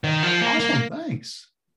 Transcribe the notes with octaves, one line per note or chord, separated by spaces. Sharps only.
D#3
F3
A#3
A#3